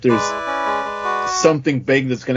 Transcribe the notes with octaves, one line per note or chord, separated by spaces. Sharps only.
G#3 B4 D5
E4
C#4
G#3
G#3
F#4